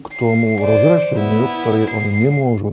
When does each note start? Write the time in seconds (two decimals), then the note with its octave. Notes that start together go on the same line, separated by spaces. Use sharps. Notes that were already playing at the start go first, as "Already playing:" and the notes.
0.12 C7
0.61 C5 D5
1.16 B3 E4
1.90 C7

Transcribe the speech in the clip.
k tomu rozrešeniu, ktoré oni nemôžu